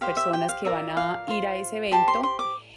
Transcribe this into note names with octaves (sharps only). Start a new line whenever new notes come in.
G4 C5 F5
E5
G5
F5
F4 A#4 D5 E5
F5
F4 C5
G4 C5 A5
C6
C6
D6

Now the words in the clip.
personas que van a ir a ese evento